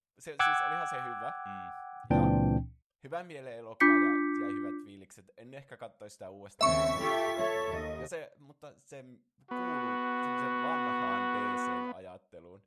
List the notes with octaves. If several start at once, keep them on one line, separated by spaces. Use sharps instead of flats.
F#5 G5 D6 E6 F#6 G#6
C#2 A#2 E3 C4 D4 G5
D4 F4 D6 G6 B6 C#7
D#2 C#3 C4 E5 C#6
F4 G4 A4
A4 C#5
D#2 D#5
B3 F#4